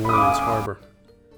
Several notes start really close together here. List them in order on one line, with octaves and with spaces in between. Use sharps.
B5 D#6 D6 F5 G#5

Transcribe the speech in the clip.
Orleans harbor.